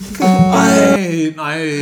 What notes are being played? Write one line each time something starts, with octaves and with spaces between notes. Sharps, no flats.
F#3
A2 C#4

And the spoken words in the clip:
Ej, nej,